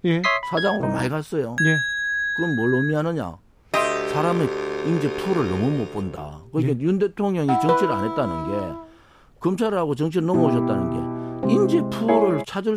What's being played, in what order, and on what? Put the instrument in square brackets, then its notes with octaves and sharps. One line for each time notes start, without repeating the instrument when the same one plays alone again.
[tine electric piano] C#5 E5 C6 D#6 B6 C7
B5
G#6
C2 D#4
[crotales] G#6
[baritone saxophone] D2 [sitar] G4 [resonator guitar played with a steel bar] D#5 [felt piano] E5 C6 D#6
[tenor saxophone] E4 [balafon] F#5
[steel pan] B4
[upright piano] B2 [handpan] E4 G4
[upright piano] C3 [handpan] G#3 C5
[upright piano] E4 G#4 C#5